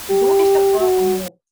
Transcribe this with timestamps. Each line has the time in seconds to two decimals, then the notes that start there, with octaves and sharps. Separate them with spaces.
0.10 G4
0.80 F#4